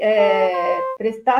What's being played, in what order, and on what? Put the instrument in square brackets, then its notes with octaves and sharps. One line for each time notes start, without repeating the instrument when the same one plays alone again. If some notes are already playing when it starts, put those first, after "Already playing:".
[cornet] A4
C5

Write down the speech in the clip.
é, prestar